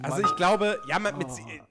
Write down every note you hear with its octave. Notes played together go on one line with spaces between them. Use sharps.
D#6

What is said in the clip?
Also ich glaube, ja, mit, Oh.